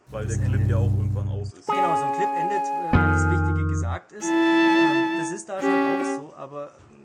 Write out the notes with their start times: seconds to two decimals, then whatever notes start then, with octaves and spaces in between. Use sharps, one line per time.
0.11 B1 G2
1.69 C#4 G#4 G#5
2.93 F2 D#3 B3
4.24 E4 A5
5.61 C#4 G4